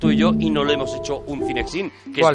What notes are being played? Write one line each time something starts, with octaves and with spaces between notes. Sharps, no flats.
D2 D#3 G3 A3
D4
F4 G#4 A4 E5 B5
E4 F#4 G4 G5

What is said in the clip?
tú y yo y no le hemos hecho un cinexin, que ¿Cuál?